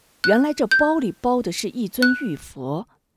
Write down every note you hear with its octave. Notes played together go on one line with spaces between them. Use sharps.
F#6
G6
F#6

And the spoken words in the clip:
原来这包里包的是一尊玉佛，